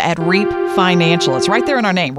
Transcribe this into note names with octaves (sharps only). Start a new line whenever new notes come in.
F4 G4